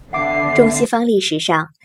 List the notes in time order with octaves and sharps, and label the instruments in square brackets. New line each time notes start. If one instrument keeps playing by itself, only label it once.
[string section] D3 B3 [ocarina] E5 [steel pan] F#5 D6 [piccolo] C7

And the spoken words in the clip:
中西方历史上，